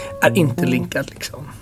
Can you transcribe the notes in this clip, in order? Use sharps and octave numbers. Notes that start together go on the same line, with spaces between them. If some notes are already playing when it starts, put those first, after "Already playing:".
Already playing: C#5
A#2
F3